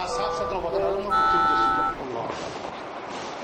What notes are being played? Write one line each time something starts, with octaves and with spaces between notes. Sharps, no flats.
B4 D6
G4 D5
G5 A5 E6 F#6